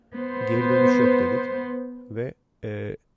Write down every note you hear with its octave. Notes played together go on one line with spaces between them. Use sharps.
B3 C5